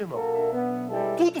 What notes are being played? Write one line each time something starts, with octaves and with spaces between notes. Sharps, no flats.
A#3 F#4 A4 A#4
B3
G3 G#3 E4 A4 B4